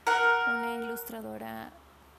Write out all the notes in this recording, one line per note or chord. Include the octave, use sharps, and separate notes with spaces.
A#4 F#5